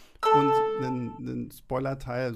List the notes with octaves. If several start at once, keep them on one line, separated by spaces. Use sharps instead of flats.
A4 E6